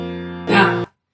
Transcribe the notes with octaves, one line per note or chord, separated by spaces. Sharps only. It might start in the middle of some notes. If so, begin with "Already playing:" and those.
Already playing: F2 F3 A#3
A#2 F3 A#3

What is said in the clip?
Ja,